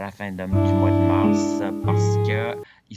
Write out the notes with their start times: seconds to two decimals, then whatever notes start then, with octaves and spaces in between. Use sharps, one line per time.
0.52 G2 D4 E4
1.24 G#3
1.84 G#2 F3 G#4